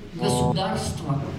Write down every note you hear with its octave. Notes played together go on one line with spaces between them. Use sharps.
B2